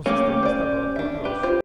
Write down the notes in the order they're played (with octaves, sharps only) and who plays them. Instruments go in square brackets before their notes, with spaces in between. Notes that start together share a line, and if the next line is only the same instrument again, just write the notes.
[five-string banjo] A3 A#3 C#5 [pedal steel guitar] C#4 G4 D6
[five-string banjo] C5 D5
D4 E5
[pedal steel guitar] G4 [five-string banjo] B4
[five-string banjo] F4 C5